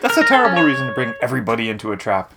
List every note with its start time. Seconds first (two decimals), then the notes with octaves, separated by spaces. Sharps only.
0.10 A#4
0.21 A#4
0.33 A4
0.45 C#4
0.56 C#5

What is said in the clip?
That's a terrible reason to bring everybody into a trap.